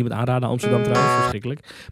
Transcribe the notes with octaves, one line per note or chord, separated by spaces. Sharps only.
G#3
B2 C#5